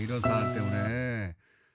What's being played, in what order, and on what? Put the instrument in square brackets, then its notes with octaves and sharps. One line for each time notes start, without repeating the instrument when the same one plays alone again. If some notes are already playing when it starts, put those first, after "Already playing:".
[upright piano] B2 E5 E6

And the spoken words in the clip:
이런 사안 때문에